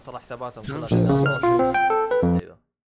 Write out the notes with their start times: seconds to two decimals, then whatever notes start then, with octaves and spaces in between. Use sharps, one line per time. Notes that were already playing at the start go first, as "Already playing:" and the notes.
0.91 A#1
1.09 C#3
1.26 F6
1.43 F4
1.59 C4
1.74 G5
1.90 A4
2.11 B4
2.23 F2